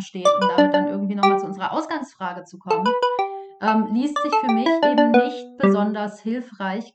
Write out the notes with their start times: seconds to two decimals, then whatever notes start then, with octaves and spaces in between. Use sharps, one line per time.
0.25 D5
0.41 B4
0.58 D4
0.74 D4
1.23 G4
2.70 A4
2.86 B4
3.02 B4
3.19 G4
3.68 A4
4.16 D5
4.32 A4
4.49 G4
4.66 E4
4.83 D4
4.98 D4
5.14 B3
5.63 G3